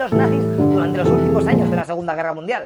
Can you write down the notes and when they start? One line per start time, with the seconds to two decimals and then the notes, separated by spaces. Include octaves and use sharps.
0.12 A2 E3 G3 A4
0.58 G2 D3 G3
1.04 F2 C3 E3 G3 A4
1.28 G#4
1.51 A#2 F3 G#3